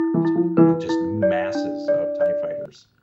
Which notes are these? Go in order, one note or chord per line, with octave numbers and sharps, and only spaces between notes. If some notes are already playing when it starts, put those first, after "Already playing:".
Already playing: E4
E3
E4
F3
E3 B4
E4
D5
D4
D5
D5